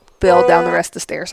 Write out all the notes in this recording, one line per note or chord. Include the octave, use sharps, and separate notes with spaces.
G2 B3 B4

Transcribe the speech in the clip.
fell down the rest of the stairs.